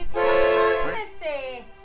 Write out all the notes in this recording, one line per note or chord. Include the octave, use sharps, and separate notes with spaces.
F4 A4 C5 C#5 E5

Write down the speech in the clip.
es, pues son, son este,